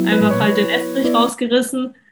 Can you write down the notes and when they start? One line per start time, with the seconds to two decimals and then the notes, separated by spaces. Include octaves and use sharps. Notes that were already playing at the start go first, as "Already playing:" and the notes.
Already playing: F#3 B3 E4
0.12 B4
0.30 C#5
0.49 B4
1.04 B3 E4 B4 D5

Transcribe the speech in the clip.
Einfach mhm. halt den Estrich rausgerissen,